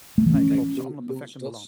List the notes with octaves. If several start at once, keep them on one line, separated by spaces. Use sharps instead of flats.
A3
E3
C#4